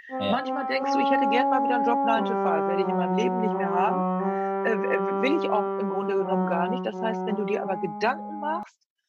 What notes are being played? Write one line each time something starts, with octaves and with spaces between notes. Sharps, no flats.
C4
C4
C#4
G3
F#3
G3
F#3
G3
F#3
F#3
G3
G#3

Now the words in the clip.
Ja. Manchmal denkst du, ich hätte gern mal wieder einen Job 9 to 5, werde ich in meinem Leben nicht mehr haben. Äh, will ich auch im Grunde genommen gar nicht. Das heißt, wenn du dir aber Gedanken machst,